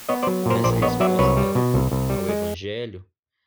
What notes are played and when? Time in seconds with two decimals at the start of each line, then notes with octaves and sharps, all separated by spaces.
0.09 B3 C#5 D#5
0.23 C5 D5
0.27 F#3
0.46 A#2 A#4 C5
0.64 A#1 C5 D5
0.82 B3 C#5 D#5
1.00 F#3 D5 E5
1.19 C2 B4 C#5
1.37 G3
1.55 B2
1.74 C2
1.92 C2
2.10 G3
2.29 G#3